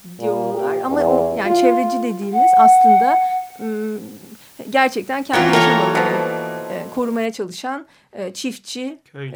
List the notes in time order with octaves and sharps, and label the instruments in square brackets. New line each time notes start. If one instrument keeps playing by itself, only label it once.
[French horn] A#2
G4
E2
F4
[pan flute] F#5
[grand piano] E3 A#3 G5 [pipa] F#3 [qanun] F4 A#4 C#5
[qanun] A4 C#5 A#5 [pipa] A#4
[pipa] B2 F3